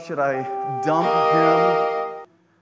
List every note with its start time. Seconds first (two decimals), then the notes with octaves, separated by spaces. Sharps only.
0.34 G4
1.01 A#3 D#5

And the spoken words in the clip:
Should I dump him?